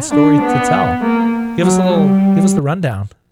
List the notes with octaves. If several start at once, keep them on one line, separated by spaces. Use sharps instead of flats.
D4
B3
A#3
F#3
G3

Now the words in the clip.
story to tell. Give us a little. Give us the rundown.